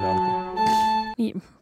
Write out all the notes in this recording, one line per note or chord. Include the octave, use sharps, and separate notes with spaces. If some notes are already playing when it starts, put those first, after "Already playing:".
Already playing: F#3 A5
A3 A5